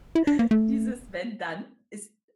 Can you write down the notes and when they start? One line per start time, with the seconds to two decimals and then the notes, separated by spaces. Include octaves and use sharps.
0.15 E4
0.27 D4
0.39 A#3
0.51 A3